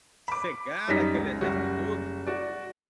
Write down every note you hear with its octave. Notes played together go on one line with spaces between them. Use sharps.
B5 D6
F#2 G3 D#4 A#6 B6
C#2
F#1 G3 F#4
F#4 D5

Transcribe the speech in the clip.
cegar aquele exército todo.